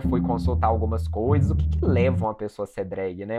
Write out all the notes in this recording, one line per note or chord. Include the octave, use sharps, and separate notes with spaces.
D2 F3 C4
E2
D#1 G2 D3
D#2
F#2 F3